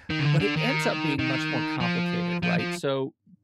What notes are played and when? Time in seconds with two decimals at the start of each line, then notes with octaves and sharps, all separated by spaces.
0.10 D#3
0.20 C#3
0.25 D3
0.40 D3
0.56 D#3
1.19 D#3
1.81 F3
2.43 F3
2.59 F3